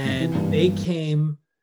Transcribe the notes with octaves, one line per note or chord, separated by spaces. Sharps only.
E3
G2
G2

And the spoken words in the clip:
and they came